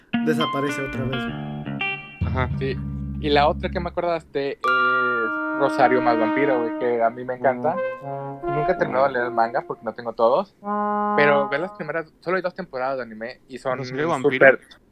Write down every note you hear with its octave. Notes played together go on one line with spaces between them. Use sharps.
A#3
C6
D4
A#2
A#3
D2
C#2
G4
E2 G#2 C#3
C#2 G3
D6 F6
D#4
B2
C5
C#3
F4
G#1
F4
G#3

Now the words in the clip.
desaparece otra vez, güey. Ajá. Sí. Y la otra que me acordaste es Rosario más Vampiro, güey, que a mí me encanta. Nunca he terminado de leer el manga porque no tengo todos. Pero ver las primeras, solo hay dos temporadas de anime y son ¿Rosario Vampiro?